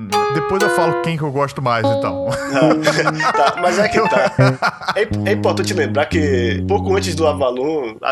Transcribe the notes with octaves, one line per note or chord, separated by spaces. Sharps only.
G#4 G#5 D6
F4 B4
C#4
D#3
A#5
A4
F5
A5
C3
G#2
F#2